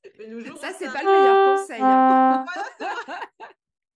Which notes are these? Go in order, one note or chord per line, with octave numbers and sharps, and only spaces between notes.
G4
C4